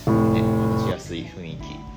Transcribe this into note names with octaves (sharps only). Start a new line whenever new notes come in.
F1 A2